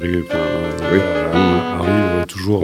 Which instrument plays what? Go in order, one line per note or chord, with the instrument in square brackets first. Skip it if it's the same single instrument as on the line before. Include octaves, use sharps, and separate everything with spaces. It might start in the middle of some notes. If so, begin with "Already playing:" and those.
Already playing: [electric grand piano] C5
[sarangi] D4 [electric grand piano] D5
[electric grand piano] C5
A4
[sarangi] D4 [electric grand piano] A4
[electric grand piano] B4
G#4
[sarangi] B3
[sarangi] G#3 [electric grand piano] F4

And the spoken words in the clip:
enfin, mmh. arrive toujours.